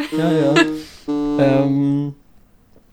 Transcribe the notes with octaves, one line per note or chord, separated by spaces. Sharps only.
D#3
D3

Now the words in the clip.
Ja, ja. ähm,